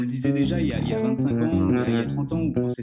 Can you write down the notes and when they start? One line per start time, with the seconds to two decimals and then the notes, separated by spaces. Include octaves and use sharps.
0.24 C#3
0.44 C2
0.73 D1
0.92 A3
1.18 C3
1.30 A#2
1.52 F#2
1.69 B2
1.87 A#2
2.05 C#2
2.32 A#1
2.56 B2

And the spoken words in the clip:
le disait déjà il y a, il y a 25 ans ou il y a, 30 ans ou quand c'est